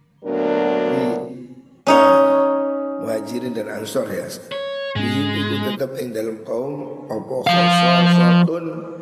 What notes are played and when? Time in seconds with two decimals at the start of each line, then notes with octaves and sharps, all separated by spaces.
0.25 D2 A#2 F#3 B3 D4 A#4
1.87 C#4 D#4 C#5
4.52 C#5
4.96 G#2 G#3 C#4
7.47 F3 F5